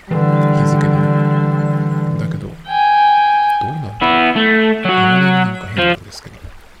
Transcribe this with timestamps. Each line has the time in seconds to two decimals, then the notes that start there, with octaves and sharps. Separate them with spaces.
0.11 D3 E3 G3
2.67 G5 G#5
4.01 B3 E4
4.36 A3
4.85 F#3 F#4
5.79 F3